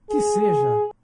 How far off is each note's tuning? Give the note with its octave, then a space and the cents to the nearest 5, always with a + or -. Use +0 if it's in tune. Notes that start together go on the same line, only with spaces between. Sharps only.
G#4 +10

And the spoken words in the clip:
Que seja.